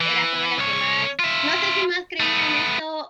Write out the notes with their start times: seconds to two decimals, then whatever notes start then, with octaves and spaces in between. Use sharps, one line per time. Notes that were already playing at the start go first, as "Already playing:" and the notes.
0.01 E3
0.58 C2 C#5
1.20 F4 E5
2.20 A3 B3